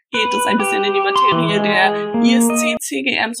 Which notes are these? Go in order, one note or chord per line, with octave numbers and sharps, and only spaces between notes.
B4
G4
C6
E3
G#3
G#4
A#3
D#5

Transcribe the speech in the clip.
geht es ein bisschen in die Materie der ISC-CGMs